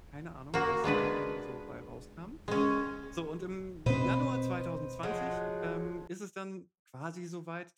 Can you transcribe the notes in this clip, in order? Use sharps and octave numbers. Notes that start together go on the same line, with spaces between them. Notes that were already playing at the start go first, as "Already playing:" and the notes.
A#3 F#4
G#3 B3 D4 B4
G#3 C#4
B2 C4 B4 C5 D#5
F3 F#3 G#3